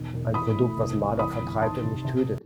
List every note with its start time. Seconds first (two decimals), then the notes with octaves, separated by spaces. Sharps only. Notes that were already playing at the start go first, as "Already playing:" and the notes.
Already playing: E1 D#3
0.14 E1
0.34 E3 B5 D#6
0.56 A3
0.77 C2
0.99 C2
1.19 E3 B5 D#6
1.41 G1
1.62 D#3 A5 C6
1.83 C3
2.05 C3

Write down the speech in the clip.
ein Produkt, was Marder vertreibt und nicht tötet.